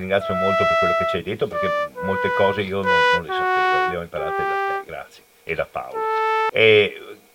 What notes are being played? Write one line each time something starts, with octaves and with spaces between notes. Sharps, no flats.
E5
D5
B4
B4
F#4
G4
A4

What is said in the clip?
ringrazio molto per quello che ci hai detto perché molte cose io non, non le sapevo, le ho imparate da te, grazie, e da Paolo. E,